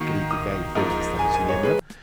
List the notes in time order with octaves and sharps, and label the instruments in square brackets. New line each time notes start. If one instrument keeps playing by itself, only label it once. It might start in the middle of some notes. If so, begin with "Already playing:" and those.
Already playing: [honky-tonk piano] D#3 A#3 D#4 F#4 [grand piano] C#6
[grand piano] D#6
[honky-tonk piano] G#2 F3 A#3 D#4 A#4
[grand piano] G#5
G#5
C#5
[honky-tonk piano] G#3 [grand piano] B4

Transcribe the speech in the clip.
crítica y hate está recibiendo.